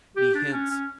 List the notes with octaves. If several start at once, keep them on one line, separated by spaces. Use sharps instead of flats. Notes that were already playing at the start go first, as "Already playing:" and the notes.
G4
D4
C#4
C#4